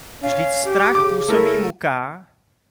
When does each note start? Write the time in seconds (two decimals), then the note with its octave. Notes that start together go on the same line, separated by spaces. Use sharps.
0.23 C#4 F5
0.65 G4
0.95 C#3 D6
1.28 A3 E4 A4 A#4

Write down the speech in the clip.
Vždyť strach působí muka